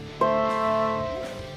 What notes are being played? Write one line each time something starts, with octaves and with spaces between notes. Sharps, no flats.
A3 C5 E5